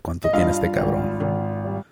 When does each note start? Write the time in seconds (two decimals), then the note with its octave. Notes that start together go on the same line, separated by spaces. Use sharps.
0.24 D#5
0.33 G2 F4 F5
0.77 G#1
1.20 G#1
1.65 G3